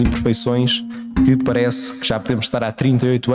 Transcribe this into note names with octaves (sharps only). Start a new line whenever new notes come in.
A#3
C4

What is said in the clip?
imperfeições que parece que já podemos estar há 38